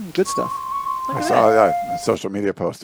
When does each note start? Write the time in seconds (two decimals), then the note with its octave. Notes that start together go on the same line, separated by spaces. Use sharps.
0.26 C#6
0.41 C6
0.51 C#6
0.57 C6
0.71 C#6
0.86 C6
1.16 F5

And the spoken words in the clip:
Good stuff. Look I at saw that. yeah, a social media post.